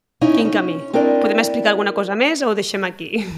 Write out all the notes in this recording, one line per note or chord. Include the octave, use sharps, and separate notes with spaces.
C#4 D#4 E4
C#4
C4 D4 E4 A#4 D5 D#5